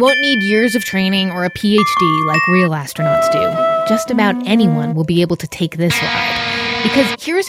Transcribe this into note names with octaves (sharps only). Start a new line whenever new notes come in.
A6 D7 G7
D6 C7
C#6
A#6 E7
E5
E5
B3
A#3
A#3 B3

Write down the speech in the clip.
won't need years of training or a PhD like real astronauts do. Just about anyone will be able to take this ride. Because here's